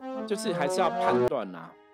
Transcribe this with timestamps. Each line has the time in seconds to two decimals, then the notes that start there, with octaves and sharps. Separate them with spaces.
0.01 C4
0.15 A3
0.30 A3
0.45 F3
0.60 F#3
0.76 A#3
0.91 F#3
1.06 B2